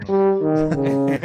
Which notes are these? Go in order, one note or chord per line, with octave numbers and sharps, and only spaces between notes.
G3
D#3
C#3